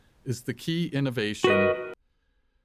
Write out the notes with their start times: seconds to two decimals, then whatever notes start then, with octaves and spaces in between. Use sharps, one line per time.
1.44 F#4
1.47 B4
1.50 D#5
1.53 A#4